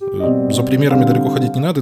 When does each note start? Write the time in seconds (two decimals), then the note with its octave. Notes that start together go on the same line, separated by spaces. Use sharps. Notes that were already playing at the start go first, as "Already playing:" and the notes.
Already playing: G4
0.20 D#5
0.23 B2 G3 C4 D5
0.89 D3 G3 C4 F5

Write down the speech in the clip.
Э, за примерами далеко ходить не надо.